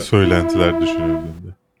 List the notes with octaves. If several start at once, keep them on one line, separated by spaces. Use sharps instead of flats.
E4